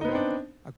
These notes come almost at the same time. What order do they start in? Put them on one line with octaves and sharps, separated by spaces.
D#4 B3 C5 C4 D4